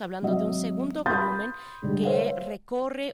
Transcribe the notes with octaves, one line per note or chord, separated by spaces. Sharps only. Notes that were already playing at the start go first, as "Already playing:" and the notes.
G#1 F#3 D#5 E5
B5 C6 D#6 G6 A6
G#2 D3 G3
C5 C#5 E5 F5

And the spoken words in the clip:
hablando de un segundo volumen que recorre